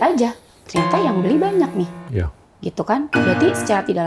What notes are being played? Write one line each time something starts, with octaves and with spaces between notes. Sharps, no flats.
E3 F3 C#5 C6
G1 A#2 F#6 D#7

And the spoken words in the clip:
aja, ternyata yang beli banyak nih. Ya. gitu kan? Berarti secara tidak